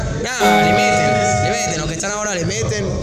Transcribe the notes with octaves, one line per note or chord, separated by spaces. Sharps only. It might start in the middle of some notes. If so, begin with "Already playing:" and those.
G#3 D#4 C5 D#5 F#5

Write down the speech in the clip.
Nada, le meten, le meten. Los que están ahora le meten,